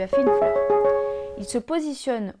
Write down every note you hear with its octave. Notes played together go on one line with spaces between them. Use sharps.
C#5
G#4
E5
C#5
G#4
C#5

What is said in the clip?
a fait une fleur. Il se positionne